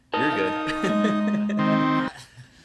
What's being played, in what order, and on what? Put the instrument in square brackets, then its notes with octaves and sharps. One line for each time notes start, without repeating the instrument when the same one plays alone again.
[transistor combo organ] D#4 [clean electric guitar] A#4 A5
[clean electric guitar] G#3
[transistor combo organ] D#3 C4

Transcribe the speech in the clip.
You're my good. Bad, my bad. I,